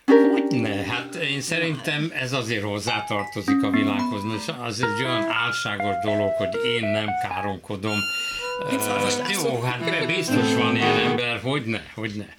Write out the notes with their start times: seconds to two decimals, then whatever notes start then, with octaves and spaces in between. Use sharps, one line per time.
0.08 C#4 D4 G4 A#4
2.88 G#5
3.19 B6
3.48 C#4
3.74 B3
3.99 B5
4.34 A3
4.83 A#4
5.05 E4
5.36 F6
5.80 F5
6.08 E5
6.54 A#4
6.83 E5
7.08 F#5
7.31 G#5
7.89 F6
8.38 B4
8.76 B3
9.80 E3
10.28 A2 B3 C4 A4
10.80 D#3 B3 F#4 G#4